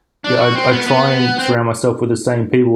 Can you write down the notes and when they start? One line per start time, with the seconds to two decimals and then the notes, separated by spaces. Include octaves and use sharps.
0.24 D4
0.40 F#4
0.55 C4
0.72 B3
0.87 B3
1.39 C4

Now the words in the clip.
yeah, I, I try and surround myself with the same people.